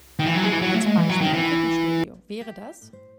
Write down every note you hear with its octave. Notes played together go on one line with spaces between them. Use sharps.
D#3
E3
F#3
G#3
E3
F#3
A3
G#3
E3
F#3
D#3
E3